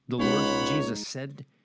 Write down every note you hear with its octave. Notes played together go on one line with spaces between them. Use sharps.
C#2 G#3 D#4 C5 C#5 F#5 B5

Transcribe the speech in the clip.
The Lord Jesus said